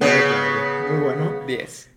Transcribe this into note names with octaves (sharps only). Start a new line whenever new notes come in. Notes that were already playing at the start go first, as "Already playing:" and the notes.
C#3 B3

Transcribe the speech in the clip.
Tal cual, güey. Muy bueno. 10.